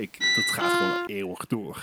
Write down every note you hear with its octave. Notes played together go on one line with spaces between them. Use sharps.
B6
F4